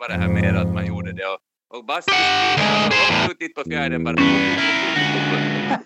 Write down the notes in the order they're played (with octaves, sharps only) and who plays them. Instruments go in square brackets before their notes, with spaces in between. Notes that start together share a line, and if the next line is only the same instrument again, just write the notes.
[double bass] F2 G#2
[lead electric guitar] G4 F#5
D2 G#3
G#4 C5
E2 A2
[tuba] E2
[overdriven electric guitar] G2 B3 [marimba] C#4
[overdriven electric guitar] E4 A#4
[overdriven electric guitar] C#2 F#4 [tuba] D3